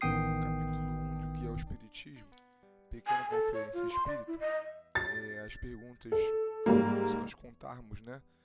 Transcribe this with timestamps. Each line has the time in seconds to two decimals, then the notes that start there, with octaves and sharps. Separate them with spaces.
0.01 A1 D#3 B3 G5 D#6 C7
3.07 G#5
3.31 A4
3.54 C#5
3.74 F4
3.92 C6
4.07 D5
4.27 E4
4.40 D#5
4.95 A6
6.12 A4
6.66 G#2 G3 A#3